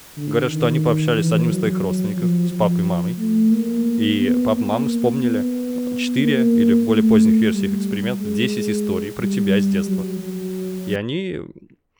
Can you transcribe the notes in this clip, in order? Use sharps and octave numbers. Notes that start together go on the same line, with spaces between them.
D3
D#3
E3
F#3
F3
F3
A3
A#3
B3
A#3
B3
A#3
A3
G3
G#3
G3
F#3
F#3